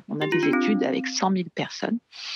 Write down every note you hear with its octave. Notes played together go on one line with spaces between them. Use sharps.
G4
F4
D4
C4